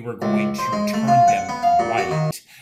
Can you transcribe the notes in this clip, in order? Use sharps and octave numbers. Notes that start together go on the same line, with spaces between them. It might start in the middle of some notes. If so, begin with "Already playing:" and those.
C#2
C5
G#3
A3
F4
F#5
B3
F5
A#2
F#4
D#3